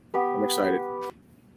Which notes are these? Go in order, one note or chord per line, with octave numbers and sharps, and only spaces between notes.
B3 G4 B4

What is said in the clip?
I'm excited.